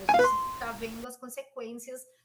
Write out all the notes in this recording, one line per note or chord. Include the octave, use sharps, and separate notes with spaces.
G#5
F5
B4
C6